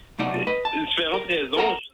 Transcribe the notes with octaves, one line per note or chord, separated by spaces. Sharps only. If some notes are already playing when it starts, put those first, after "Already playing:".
B1 C3 A3 D#4 D5 F#5
B4 D#5
A5
A#4
A4 A#4 F#5 A#5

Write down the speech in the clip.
différentes raisons.